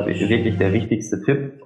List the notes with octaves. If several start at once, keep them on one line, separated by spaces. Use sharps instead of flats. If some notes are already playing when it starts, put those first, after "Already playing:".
Already playing: G2 F3
G5
F5